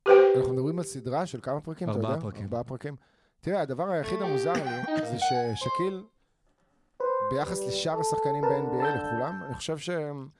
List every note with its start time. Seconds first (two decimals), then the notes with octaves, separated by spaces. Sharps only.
0.06 G4 B4 C5 G5
4.03 A3
4.23 G4
4.66 G5
4.87 D#4
5.02 A#3
5.22 F#5
5.34 G#5
5.61 C5
7.00 B4 C5
7.45 G3
7.94 A4
8.43 D3 A#4 B4 A5
8.80 A5 E6 G6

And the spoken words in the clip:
אנחנו מדברים על סדרה של כמה פרקים, אתה יודע? ארבעה פרקים. ארבעה פרקים. תראה, הדבר היחיד המוזר לי, זה ששקיל, ביחס לשאר השחקנים ב-NBA, לכולם, אני חושב